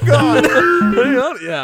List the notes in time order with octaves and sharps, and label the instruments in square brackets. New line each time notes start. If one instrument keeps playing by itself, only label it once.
[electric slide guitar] A#2
D#4
A4
C5
F4
G#3
G4
C#4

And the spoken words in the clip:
got. yeah,